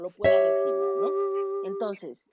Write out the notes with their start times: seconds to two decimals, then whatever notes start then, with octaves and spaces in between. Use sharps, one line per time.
0.24 G4 C#5 E5